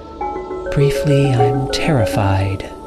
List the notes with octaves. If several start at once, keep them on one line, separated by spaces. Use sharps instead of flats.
F#4 G#5
F#4
F#4
C#5
G#4
C#5
C#5
C#4
G#4 F#5
C#4
C5
C#4
C#5
C#4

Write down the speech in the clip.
Briefly, I'm terrified